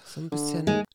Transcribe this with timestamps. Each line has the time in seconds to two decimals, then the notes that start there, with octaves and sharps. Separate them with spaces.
0.32 D3
0.67 D#2 G#3